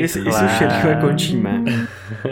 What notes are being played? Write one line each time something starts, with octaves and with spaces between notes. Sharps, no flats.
G2
G2
G2
D#3
F#3
F#3
A#3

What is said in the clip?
Jestli, jestli už rychle končíme.